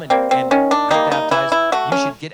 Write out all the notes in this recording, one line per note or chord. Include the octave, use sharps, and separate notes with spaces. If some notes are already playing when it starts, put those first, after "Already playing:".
G3 A#3 C4
C4
D#3 C#4
D4
G3 A#3 D#4
D#4
E3 E4
E4
A3 F#4
C#4